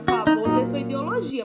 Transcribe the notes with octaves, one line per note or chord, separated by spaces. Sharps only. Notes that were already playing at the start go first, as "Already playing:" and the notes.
Already playing: D#3 A#3 C#4
F#4
D#4
A#2 F#3 A#3 D#4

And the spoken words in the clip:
favor, ter sua ideologia,